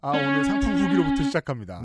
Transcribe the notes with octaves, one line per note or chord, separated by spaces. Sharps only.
C#4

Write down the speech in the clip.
아 오늘 상품 후기로부터 시작합니다.